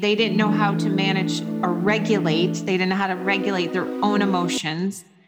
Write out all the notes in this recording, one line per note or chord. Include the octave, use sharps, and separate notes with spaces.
E3 A3 D4
C4 D#4 F#4 B4 D#5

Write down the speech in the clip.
They didn't know mm-hmm. how to manage or regulate. They didn't know how to regulate their own emotions.